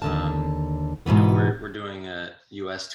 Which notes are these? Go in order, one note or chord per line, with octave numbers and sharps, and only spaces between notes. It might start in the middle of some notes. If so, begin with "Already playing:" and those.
D#2 D3 A5
G#2 B2 E3 B3